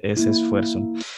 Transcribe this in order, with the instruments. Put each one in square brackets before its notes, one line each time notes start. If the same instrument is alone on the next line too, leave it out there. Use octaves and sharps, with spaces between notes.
[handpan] A#3 E4